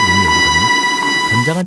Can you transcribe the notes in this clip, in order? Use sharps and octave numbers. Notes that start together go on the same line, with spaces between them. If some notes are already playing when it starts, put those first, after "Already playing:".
Already playing: B5
B5
B5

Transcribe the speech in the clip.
문이 열리더니 건장한